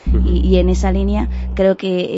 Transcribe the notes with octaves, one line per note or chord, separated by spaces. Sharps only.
B1 F#3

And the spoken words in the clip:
Y, en esa línea creo que